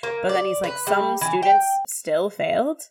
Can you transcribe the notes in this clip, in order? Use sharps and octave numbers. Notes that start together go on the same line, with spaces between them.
A#3
D5
B4
G3
E3
G5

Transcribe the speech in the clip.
But then he's like, some students still failed.